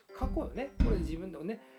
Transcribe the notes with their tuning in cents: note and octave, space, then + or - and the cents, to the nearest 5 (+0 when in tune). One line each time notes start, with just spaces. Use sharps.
G3 +20
E4 -30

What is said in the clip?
過去のねこれ自分のね、